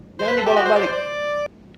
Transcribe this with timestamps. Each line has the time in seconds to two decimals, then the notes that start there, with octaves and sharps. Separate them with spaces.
0.19 C5
0.28 B4
0.38 A4
0.46 G4
0.56 F#4
0.65 C5
0.76 D5
0.84 C5
0.93 D5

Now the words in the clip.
Jangan dibolak-balik.